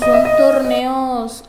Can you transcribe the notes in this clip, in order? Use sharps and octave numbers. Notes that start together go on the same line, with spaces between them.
D#5
E5
D#5
D#5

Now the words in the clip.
son torneos